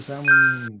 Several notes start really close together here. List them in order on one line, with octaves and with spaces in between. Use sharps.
D#7 G6 F6